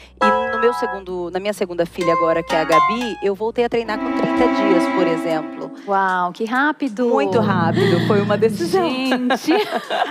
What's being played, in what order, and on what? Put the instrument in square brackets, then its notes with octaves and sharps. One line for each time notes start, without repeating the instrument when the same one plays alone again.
[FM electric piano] C5 F#5 G#5 B5 E6 G#6
[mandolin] C5
C#4 G#4 F#5 A#5
F5 F#5 C6
G#5
[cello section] C4 C#4 E4
[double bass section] F2 A#2 D#3 F3 G#3 A#3